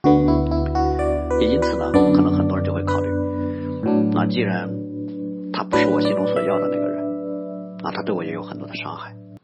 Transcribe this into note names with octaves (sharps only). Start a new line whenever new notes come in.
D2 D3 B3 F#4
E4
E4
F#4
D5
B4
B4
F#2 D3 B3 D4 D5
B4
A2 F#3 D4
A2 F#3 D4 B4
D5
E5